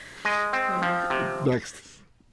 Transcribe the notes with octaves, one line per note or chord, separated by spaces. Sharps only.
G#3 D#5
C4
F3
C3